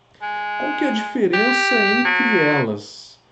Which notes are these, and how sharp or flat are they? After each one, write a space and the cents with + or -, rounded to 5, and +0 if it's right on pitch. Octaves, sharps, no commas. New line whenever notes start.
G#3 +0
G4 +5
F#3 -35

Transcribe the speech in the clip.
Qual que é a diferença entre elas?